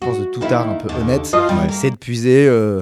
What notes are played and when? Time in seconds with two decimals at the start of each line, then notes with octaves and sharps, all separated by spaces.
0.02 F#4
0.41 D#3 A#3 E4
0.89 D#2 D3
1.33 F3 F4 D#5
1.49 G3
1.69 A#3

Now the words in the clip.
pense, de tout art un peu honnête, c'est de puiser,